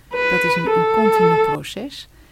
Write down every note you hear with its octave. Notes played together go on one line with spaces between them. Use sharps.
B4
A4